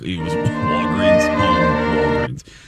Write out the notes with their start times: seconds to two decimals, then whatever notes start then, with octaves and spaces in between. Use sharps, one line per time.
0.19 D#2 D#3 A#3 D4 A#4
0.58 C5
0.97 D#5
1.37 C5
1.76 A#4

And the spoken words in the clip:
It was Walgreens, home, Walgreens,